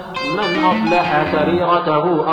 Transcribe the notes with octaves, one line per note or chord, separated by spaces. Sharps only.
C5
D5
D#4
A3
G#5
F3
F#2